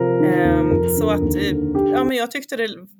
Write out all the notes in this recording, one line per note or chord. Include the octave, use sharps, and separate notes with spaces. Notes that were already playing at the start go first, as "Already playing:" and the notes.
Already playing: C3 F3 A#4
D#3
D#2
F2 A#4
D3
D#2
D3
D3 G4